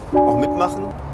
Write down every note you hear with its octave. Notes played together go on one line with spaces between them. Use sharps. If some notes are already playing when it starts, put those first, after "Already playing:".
D4 F#4 D5 G#5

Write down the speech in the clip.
auch mitmachen.